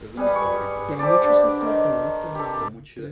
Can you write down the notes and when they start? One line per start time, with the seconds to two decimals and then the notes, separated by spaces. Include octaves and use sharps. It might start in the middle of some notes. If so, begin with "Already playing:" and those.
0.17 G3 G#4 B4
0.35 C#6
0.99 G4 A4 C5 D5
1.22 D3
1.61 D#3
2.35 G4 A4